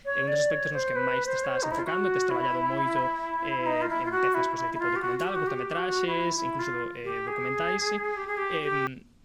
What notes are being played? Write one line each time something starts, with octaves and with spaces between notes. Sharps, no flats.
C#5
D5
C#5
C5
B4
C5
C#5
C5
D#4
E4
F4
F#4
E4
D#4
F4
E4
F4
F#4
E4
E4
E4
F4
G4
F#4
F#4
G4
F#4
G4
F#4
E4
E4
F4
G4
G#4
G4
G#4
G4
G4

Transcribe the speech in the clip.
é un dos aspectos nos que máis te estás enfocando e tes traballado moito eh, en pezas pois, de tipo documental, curtametraxes, incluso do, eh, documentais, sí? Eh,